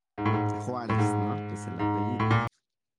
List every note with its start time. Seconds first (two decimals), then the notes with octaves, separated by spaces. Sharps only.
0.18 G#2
0.25 A2
0.33 G#2
0.89 A2
0.98 G#2
1.79 G#2
2.20 A2
2.31 A#2